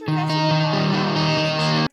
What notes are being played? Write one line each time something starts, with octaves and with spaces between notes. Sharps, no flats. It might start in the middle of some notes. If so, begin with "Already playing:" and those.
D#3
D#4
D#3
G3
D#3
D#4
D#3
A#3